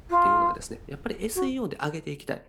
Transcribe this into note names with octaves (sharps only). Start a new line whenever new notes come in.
F4
F#4